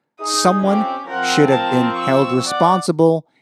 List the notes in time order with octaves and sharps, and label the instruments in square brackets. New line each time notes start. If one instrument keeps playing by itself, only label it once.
[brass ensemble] D#4 G#4 [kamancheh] D#6
[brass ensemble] F2 C4 [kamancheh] C#4 G4
[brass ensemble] F3 C4 [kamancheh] A#4 F#5
[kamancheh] A#4 A5
C#6 E6
D5 F#5